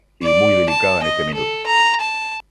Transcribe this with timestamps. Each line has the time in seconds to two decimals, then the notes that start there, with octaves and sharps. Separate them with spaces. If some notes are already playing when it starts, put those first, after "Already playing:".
0.23 D5
0.69 A5
1.03 D#5
1.34 A4
1.66 A#5
2.00 A5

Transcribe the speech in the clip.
y muy delicada en este minuto.